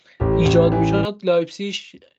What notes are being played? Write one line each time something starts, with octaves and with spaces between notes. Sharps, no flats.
A1 G4
A1
E3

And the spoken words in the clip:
ایجاد می‌شد لایپزیگ